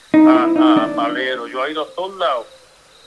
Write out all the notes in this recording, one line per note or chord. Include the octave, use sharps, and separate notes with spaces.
D#4
E4
D#4
D4